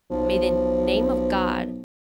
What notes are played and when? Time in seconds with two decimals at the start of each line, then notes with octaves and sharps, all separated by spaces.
0.10 B1 F3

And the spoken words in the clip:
May the name of God,